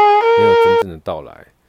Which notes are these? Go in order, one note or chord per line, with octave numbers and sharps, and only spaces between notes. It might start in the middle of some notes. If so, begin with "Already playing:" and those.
Already playing: G#4
A#4